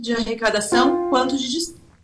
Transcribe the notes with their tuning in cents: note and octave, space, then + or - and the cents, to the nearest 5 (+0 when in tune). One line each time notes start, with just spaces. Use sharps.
F4 +0 G5 +0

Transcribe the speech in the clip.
de arrecadação quanto de